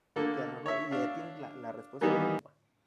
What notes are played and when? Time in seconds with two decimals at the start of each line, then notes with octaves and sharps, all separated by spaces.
0.16 D3 A#3 A4
0.66 C#5 E5
0.91 D4 F5
2.01 D#3 E3 G3 A#3 B3 D#4